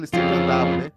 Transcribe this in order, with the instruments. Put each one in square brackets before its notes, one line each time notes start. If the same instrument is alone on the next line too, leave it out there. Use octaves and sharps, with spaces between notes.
[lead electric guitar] F2 [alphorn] C#3 [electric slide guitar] F4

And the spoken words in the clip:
ele sempre andava, né?